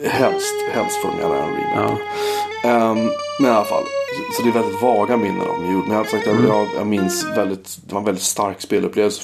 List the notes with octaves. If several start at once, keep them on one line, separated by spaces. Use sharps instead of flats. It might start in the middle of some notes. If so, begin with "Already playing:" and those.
G4
G#4
G#4
A4
D5
D5
C#5
C#5
C#5
B4
A#4
B4
A#4
G#4
A4
A#4
A4
A#4
F4
D#4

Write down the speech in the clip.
Helst, helst får de gärna en remake Ja. Ehm, men i alla fall. Så det är väldigt vaga minnen av Mule. Men jag, har sagt, jag, jag, jag minns väldigt, det var en väldigt stark spelupplevelse